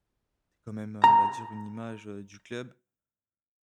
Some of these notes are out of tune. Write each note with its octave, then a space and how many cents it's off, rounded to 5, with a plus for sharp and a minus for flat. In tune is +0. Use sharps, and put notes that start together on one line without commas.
A#5 +0